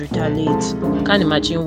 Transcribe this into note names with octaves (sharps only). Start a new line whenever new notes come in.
B2 F#3 A3
C3 F3 G#3 A4 A5
F#2 D3 F3 G#3
G2 D#3 G#3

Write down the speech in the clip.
retaliate. Can't imagine